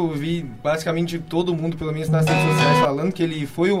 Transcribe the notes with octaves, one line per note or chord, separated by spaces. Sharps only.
D#3
F#3 A#3 B3
B3 B4